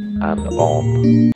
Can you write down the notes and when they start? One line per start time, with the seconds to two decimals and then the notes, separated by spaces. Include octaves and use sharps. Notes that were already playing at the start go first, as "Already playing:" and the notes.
Already playing: G#3
0.16 D#2
0.38 D#2 A#4
0.51 F4
0.59 A#2 G4
0.81 A#2
1.04 A#3 D4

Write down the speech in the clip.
and mm-hmm. on.